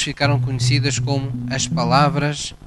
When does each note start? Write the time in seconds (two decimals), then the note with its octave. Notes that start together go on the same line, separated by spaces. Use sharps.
0.25 B2
0.61 B2
0.97 B2
1.34 B3
1.71 E3